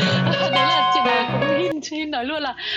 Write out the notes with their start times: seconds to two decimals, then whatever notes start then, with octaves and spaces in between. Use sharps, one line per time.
0.02 C3 F#3
0.33 C#5
0.53 F#5 C6
1.05 B3 A#5
1.28 C2
1.42 C#5